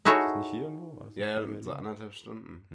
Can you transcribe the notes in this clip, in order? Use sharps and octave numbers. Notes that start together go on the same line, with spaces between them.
D#4 E4 F#4 G#4 A4 C#5